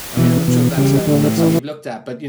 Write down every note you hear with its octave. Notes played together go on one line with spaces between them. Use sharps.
B2 E3
B2
C#3 G3
A2 D3
E3